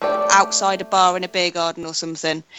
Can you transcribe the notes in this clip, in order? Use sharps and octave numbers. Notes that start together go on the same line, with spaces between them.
A3 G4 D5